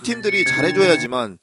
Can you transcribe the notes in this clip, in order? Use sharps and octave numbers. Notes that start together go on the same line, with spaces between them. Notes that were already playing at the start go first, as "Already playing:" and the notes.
Already playing: B2
A6
C#7
C3 G#6
D3
G#6
D#3
E3 C#7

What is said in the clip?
팀들이 잘해줘야지만